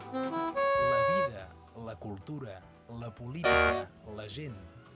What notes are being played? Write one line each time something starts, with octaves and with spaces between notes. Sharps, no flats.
C4
E4
C#5
D#2 F#4 A#4 D5 D#5